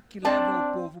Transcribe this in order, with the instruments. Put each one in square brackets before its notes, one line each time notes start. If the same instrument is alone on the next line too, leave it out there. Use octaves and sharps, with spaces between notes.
[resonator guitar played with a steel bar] C4 D5 A5 [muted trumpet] D4